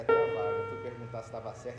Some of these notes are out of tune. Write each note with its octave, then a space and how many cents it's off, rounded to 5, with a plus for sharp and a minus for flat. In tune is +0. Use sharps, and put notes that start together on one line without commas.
A#4 -35